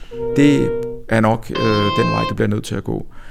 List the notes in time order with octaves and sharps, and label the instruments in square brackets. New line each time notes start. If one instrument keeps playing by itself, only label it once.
[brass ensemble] B2 A#4
[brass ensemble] D2 D#3 E3 [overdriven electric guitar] C5